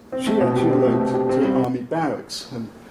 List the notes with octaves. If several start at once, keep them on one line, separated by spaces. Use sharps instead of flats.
C4
A3
B2
G4
C4
A3
B2
G4
C4
G3